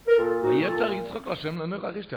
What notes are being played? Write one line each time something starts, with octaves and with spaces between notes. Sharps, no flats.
A#4
A#2 F4 A4
D#4 F#4
F#4
F4 A4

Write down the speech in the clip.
ויתר יצחק לשם לנר ארישתי.